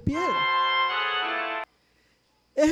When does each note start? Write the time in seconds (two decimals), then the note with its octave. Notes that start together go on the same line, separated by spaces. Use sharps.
0.13 B2 C5 A5 C6
0.89 B3 G#4 A4 C#5 F#5
1.22 A3 E4 F4 D5 A5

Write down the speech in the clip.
piedra. Es